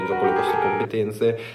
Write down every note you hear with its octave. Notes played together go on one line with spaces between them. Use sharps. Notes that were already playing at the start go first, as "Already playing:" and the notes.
Already playing: A#4 B4
F#4
G4
G#4
A4
A#4